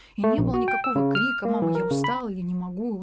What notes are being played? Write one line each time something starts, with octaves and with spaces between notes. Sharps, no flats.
A3
A#1
F#4
G5
E6
C#3
F6
A#3
E3
A#4
C#3
B5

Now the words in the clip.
И не было никакого крика «мама, я устала» или «не могу».